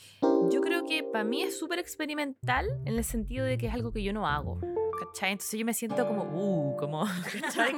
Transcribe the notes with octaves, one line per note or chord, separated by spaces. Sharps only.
C#4 D4 E4 G4 A#4 C5
B2
C#2
C3
C#3
B1
F#1
F#1
A2
A#2
A1
A2
E1
C2
F2
F4
A4
D6
D3 G3 D4 F4 G#5